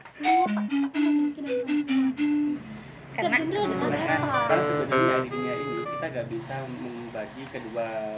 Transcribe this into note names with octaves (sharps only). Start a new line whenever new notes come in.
F#5
G#3
C#4
D4
B4
D4
C4
D4
F#3
D4
D5
D3
C3
G#4
D5